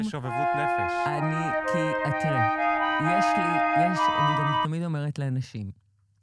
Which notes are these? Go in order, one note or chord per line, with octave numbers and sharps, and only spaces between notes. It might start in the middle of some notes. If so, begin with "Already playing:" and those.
F4 F5 G#5
D#4 D#5 G5
C5 D#5
D#5 G5
D#5 G5
F5 G#5
G5 B5
F5 G#5
B5 D6
B5 D6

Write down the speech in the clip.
בשובבות נפש? אני, כי, אה, תראה, יש לי, יש, אני גם תמיד אומרת לאנשים,